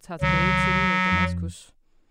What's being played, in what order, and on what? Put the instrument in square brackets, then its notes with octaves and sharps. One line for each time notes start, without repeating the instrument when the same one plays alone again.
[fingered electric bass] C#2 D#3 [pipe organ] F#3
[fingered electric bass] F2